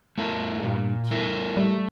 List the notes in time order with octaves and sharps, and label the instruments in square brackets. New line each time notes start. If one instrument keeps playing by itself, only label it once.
[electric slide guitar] A3 E4 A#4
A#2
A3 E4 A#4
[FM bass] G3 [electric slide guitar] A3